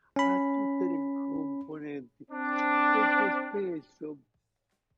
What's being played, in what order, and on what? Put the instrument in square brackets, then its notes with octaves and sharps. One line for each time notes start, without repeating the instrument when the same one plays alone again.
[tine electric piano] C#4 B5
[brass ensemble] C4 D4